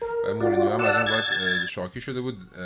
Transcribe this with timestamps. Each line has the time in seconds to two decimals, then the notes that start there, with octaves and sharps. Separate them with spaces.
0.02 A#4
0.40 F4 F#4 D5
0.79 D5 F#5 A5 E6
1.06 G#6 A6